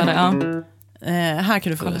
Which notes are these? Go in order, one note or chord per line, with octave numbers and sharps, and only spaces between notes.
C3
F2
C3
C#3
E3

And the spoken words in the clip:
Ja. Eh, här kan du få Kolla.